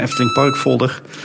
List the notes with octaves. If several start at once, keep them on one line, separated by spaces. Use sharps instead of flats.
E6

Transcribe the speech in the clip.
Efteling Parkfolder.